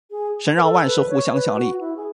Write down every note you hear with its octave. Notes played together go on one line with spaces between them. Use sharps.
G#4
B4
A4
B4
C#5
B4
F#4
F#4
E4
G#4